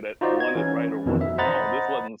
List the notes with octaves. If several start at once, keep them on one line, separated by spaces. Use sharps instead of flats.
D#4 F4 F#4 C5 D5 D#5
G#6
E3 C#4
F2 B2 D#3 E3
E5
C5 D#5 F#5 A#5 B5 A6